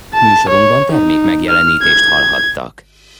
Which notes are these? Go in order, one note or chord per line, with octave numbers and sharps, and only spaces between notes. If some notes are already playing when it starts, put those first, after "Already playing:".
A5
C#5
D#4
F6
G#6